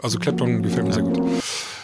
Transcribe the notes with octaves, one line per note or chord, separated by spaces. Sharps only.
F3
A#3 C#4 F#4
F3
A#3 C#4 F#4
A3
C4 F4 A#4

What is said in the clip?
Also Clapton gefällt mir sehr gut.